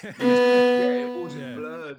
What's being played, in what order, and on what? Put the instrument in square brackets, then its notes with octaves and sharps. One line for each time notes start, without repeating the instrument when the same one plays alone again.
[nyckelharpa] B3